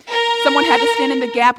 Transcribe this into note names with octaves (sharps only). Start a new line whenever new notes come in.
A#4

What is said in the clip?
Someone had to stand in the gap.